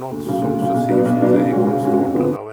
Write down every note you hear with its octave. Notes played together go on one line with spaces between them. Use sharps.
D2
C#3 F#3
D2
C#3 F#3
B1
B2 F#3 B3 D4
B1
B2 F#3 B3 D4
C#3
G#3 C#4 F#4
C#3
G#3 C#4 F#4
F2
D3 F3 B3